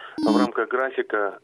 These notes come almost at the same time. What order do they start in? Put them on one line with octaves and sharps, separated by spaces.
D#4 D4 G#3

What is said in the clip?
в рамках графика.